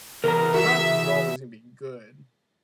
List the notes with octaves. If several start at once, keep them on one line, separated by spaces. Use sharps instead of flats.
E2 C#3 A#4 A#5
F#4 E5